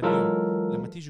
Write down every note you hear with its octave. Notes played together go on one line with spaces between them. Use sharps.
E3 F#3 G#3 F4 A4 A#4